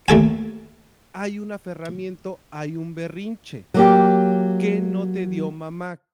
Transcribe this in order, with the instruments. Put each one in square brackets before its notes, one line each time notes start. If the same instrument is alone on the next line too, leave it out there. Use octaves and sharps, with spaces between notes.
[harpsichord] D#2 A3 A4 G#5
[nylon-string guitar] F#3 A#3 G4